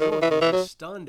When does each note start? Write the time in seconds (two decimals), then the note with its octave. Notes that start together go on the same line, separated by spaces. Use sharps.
0.01 D#3
0.12 D#3
0.21 E3
0.31 D#3
0.41 E3
0.52 F#3